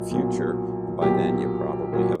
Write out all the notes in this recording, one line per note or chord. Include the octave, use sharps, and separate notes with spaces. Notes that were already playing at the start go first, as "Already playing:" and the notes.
Already playing: B1 A#2 F#3
B1 A#2 F#3
B1 A#2 F#3 G4
A#2 F#3